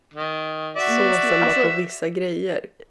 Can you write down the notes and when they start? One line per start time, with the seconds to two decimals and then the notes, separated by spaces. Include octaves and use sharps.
0.14 D#3
0.76 F#4 D5 E5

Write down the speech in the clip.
Såsen bara alltså- på vissa grejer.